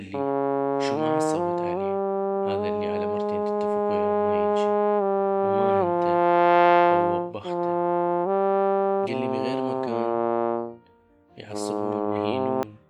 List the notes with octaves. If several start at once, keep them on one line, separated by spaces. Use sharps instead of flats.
C#3
D#3
F3
G3
G#3
G3
F3
F3
G3
C3
A#2
G#2
C3